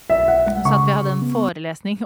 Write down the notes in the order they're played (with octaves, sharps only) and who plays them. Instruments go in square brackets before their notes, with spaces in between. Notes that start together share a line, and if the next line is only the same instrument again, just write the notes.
[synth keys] B1 [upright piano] E5
[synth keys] B1 [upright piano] F#5
[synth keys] G#3 [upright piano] F#5
[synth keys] C#3 [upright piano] C#6
[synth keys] C#3
C#3
B3